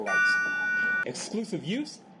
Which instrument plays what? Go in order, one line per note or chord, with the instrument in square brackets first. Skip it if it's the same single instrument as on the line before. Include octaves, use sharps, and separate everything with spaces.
[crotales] D6 F#6 A#6 D7